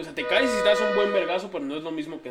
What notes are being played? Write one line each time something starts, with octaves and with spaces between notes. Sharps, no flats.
B4 D#5